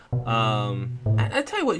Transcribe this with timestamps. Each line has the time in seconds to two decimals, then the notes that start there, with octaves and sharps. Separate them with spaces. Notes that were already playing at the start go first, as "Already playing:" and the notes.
0.13 B2
1.06 A2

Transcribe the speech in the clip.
Um, I, I tell you what.